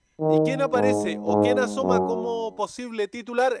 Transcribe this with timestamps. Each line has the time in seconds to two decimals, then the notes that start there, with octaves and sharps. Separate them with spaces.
0.20 D#3
0.74 G#2
1.27 G#2
1.81 F#2